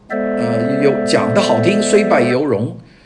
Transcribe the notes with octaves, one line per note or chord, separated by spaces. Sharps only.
G#3 B3 A4 C5 D5 E5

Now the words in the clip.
呃有讲得好听，虽败犹荣，